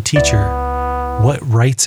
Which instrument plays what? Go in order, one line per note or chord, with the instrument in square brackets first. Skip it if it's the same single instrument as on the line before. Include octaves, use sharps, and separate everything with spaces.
[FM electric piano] C#2 E4 [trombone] B3 [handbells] D5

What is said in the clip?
teacher what rites